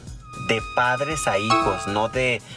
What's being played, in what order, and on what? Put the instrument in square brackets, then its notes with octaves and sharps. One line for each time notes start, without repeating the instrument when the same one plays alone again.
[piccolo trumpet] D#6
[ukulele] E4 A4 G5 [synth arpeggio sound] C#6 E6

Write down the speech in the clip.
de padres a hijos, no de